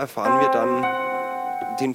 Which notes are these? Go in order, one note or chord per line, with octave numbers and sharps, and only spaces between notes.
C4
F#5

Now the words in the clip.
erfahren wir dann den